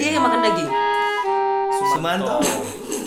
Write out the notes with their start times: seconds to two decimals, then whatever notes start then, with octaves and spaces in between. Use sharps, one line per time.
0.15 E4 B5
0.70 G#4 A#5
1.17 B5
1.25 G4 A#5
1.68 A#5
1.81 B5